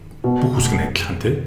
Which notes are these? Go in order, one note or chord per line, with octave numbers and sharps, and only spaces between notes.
B2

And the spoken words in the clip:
бүх үсэг нь адилхан тий.